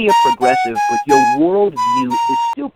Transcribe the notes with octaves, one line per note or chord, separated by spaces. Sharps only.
A#5
F#5
G#5
G#5
B5
A#5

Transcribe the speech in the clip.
you're progressive, but your worldview is still